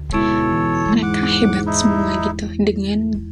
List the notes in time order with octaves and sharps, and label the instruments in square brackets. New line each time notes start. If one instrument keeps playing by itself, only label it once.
[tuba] B2 [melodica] A4 C#5
[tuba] G#2 [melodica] F#5 D6
[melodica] D#4 E4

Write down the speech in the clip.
Mereka hebat semua gitu dengan